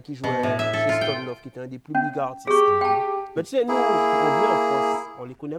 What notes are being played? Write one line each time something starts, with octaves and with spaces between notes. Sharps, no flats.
B2
A2
E5
A4
F4
G5
C#4
G4 G#4 C#6
G5 A5
A#3 E4 G#4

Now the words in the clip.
qui jouait chez Stone Love, qui était un des plus big artistes. Mhm. Mais tu sais, nous, on vit en France, on ne les connaît